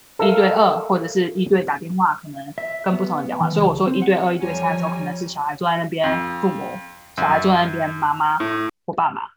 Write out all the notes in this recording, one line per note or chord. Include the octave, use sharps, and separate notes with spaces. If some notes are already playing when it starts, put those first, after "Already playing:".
A4 A#4 E5 F5
E5
B3
E3
C#2
C4
F#5
F2 F3 G3 C#5 G#5 A#5
F2
F#2
A2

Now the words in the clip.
一对二，或者是一对打电话，可能跟不同人讲话。所以我说一对二、一对三的时候，可能是小孩坐在那边，父母小孩坐在那边，妈妈或爸爸，